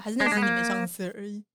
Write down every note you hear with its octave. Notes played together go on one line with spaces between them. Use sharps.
G#3
D4
G#3
B3
A#3